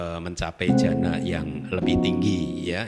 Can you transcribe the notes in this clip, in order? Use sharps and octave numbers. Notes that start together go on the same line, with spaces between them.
C3 G#3 A3 C4 C5 F#5
F3 B3 C#4 D#4 F4 F#4